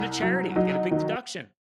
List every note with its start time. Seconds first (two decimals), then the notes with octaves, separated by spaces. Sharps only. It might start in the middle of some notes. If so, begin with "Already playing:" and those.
Already playing: C2
0.22 F#3
0.56 F#3 D#4
0.91 D#3